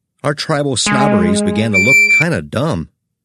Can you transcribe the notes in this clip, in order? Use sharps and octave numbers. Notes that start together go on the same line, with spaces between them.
G#3
D7